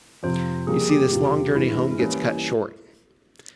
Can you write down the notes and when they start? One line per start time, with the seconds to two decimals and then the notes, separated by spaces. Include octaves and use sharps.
0.23 F2 C3 F3 C5
0.67 F2 C#3 G3 A#3 G#4
0.89 G4
1.11 E2 C3 G3 C4 F4 G4
1.55 G2 E3 G#3 E4
1.91 E4
1.99 E3 G3 A#3 C#4